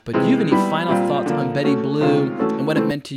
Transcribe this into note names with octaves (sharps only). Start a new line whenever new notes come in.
C3 E3 G#3 C4
G3 B3 E4
A#2 G3 C4 F4
D3 F3 A#3
A3 C#4 F#4
C3 D#3 G#3 C#4 F4
E3 A3 C#4 F#4 A4
E3 A3 C4